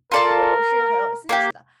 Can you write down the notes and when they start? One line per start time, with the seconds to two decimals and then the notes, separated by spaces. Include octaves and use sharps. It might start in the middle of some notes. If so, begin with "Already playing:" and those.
0.12 F4 A4 A#4 D5 A5
1.29 A#3 D4 G4